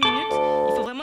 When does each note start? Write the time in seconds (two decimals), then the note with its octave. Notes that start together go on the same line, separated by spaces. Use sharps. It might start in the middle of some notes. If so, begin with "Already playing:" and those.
0.03 A4 D6
0.30 D2